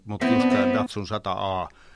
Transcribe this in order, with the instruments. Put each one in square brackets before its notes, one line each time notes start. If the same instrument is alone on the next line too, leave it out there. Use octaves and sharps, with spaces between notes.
[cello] B3 [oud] C4 E4
[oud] D4
C4 E4